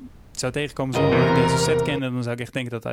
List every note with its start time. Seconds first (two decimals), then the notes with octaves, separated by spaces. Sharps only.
0.95 G1 A#4 D#5
1.12 E2 C3 E3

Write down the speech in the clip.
zou tegenkomen zonder dat ik deze set kende, dan zou ik echt denken dat het